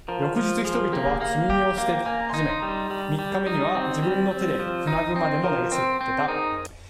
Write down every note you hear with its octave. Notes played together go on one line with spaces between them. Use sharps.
F3 A#4
F3
F3 G#4
G#4
A#3 G4
G#4
A#3 F5
G4 G5
A#3 F5
G5
A#3 G#5
A#5
C6
D#4
A#5
C6
G3 A#5
C6
A#5
G3 A#5
G3
D#4 A#5
C4
G3
C4
F3
D#4
C4
F3 A#4
C4 C5
C4
G#4
D#4 A#4